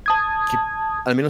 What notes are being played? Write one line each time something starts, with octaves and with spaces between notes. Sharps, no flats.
A5 D#6 G#6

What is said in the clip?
che almeno